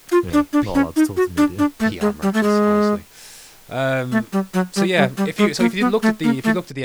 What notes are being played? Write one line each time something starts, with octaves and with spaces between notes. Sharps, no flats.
F4
D4
D4
C#4
D#4
F#4
D4
D4
A3
G#3
G3
A3
G#3
A3
G3
F#3
G3
G3
G3
G#3
A#3
B3
A3
A#3
A3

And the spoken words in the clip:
yeah, not allowed to talk to media. PR merchants, honestly. Um, so yeah, if you so if you looked at the if you looked at the